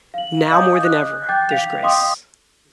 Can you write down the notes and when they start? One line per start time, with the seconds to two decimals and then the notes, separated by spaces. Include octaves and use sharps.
0.14 F5 F#7
0.51 D#5 F5 G#5 D6 D#6 G6
0.85 F#6
1.29 G5 D6 G6 A6
1.51 F5 B6 F7
1.82 D#5 F5 G5 C6 D6 D#6